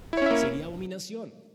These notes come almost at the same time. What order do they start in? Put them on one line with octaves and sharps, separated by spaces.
E4 C#5 C#4 E5 A#3